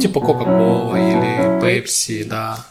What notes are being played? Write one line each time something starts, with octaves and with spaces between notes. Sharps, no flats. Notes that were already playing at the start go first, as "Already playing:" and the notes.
B2
F#3 C#4 E4
B2
F#3 C#4 E4
B2
F#3 C#4 E4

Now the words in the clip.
Ну, типа Coca-Cola или Pepsi, Pepsi, да.